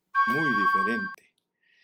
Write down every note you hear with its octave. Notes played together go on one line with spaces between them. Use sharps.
C#6 G6